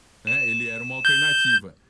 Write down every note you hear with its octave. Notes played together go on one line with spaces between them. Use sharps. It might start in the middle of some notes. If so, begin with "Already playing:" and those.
E7
G6